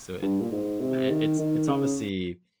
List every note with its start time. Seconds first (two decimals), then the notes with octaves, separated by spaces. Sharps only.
0.22 G2
0.41 A#2
0.51 G#2
0.80 C3
1.09 D#3
1.39 D#3
1.68 C#3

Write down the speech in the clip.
So it, it it's, it's obviously